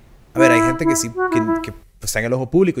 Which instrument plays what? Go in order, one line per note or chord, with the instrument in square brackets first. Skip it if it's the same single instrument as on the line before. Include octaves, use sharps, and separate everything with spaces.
[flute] E4
E4
F#4
E4
E4